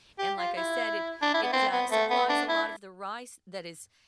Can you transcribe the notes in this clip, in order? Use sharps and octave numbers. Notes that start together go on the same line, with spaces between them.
G4
F4
E4
D4
E4
B3
C4
B3
A3
B3
D4
E4